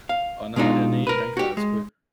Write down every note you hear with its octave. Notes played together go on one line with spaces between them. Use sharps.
F5
B2 G#3 D4 D#4 F4
A#4 B4
F#4 G4
G#3